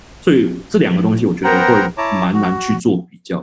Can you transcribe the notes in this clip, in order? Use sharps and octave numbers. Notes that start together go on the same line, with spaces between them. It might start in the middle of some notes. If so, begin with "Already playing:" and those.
B3 A#4 C5 F#5 G5 A#5
E4 C#5 A5 A#5 D6
F#4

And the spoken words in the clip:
所以这两个东西，我觉得会蛮难去做比较。